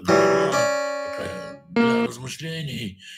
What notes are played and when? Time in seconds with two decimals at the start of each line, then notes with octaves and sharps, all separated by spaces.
0.08 E3 F#3 G3
0.52 C#4 D5
1.76 A#3